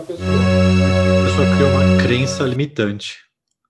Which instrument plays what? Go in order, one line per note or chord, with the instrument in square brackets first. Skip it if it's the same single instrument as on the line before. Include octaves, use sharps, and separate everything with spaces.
[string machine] F#2 C#5 E6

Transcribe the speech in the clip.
pessoa. A pessoa cria uma crença limitante.